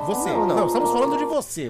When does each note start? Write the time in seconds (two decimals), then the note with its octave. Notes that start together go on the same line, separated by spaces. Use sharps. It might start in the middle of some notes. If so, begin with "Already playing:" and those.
Already playing: G#3 D4 B5
0.12 B3
0.34 F3 A#5
0.57 G#3
0.80 A#3
1.02 A#3